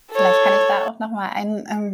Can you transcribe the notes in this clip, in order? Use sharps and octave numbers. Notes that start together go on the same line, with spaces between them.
A4 C#5